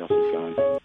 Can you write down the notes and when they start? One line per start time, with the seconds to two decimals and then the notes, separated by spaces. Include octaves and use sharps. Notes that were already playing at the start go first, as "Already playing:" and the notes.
0.10 G#4
0.58 C#5